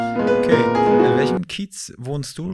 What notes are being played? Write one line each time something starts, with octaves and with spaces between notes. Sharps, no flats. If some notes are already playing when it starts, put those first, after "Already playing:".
Already playing: A#2 F5
G#3 B3
B4
A#2 A#4
G#4
G#3 B3
F#4